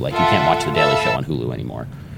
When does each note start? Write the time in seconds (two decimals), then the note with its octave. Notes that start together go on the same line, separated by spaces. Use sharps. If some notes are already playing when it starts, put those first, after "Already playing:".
0.12 F4 A4 E5 F#5
0.75 A4 E5 F5 A5 B5 E6